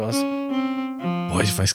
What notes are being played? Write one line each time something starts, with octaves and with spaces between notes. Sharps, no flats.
C#4
C4
F3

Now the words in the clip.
was? Boah, ich weiß